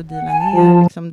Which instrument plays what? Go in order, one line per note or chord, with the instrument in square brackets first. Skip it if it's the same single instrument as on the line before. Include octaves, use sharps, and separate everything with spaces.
[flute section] F#5
G#5
A5
[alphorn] F3 [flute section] A5